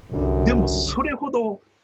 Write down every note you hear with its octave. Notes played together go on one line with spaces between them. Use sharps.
G1 C2 F#2 D3 G3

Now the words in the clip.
でも、それほど